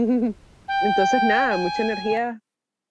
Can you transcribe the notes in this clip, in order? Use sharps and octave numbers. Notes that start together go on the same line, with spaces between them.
G5
G#5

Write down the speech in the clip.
Entonces, nada, mucha energía